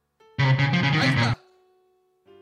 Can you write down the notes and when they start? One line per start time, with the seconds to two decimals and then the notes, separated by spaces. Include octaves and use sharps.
0.39 C#3
0.44 C3
0.59 C#3
0.73 F3
0.83 C#3
0.93 D#3
1.03 C3
1.17 A#2